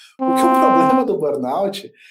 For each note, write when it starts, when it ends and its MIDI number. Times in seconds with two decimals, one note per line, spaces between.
0.22 1.01 60